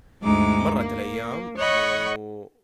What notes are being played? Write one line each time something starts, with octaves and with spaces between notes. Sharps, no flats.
D2 G2 G#3 D#4 D6
A#3
C#5 D#5 F#5 B5 C#6